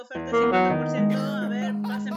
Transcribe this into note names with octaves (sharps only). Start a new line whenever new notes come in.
E2
A#3
B3
F#3
D#3
G#3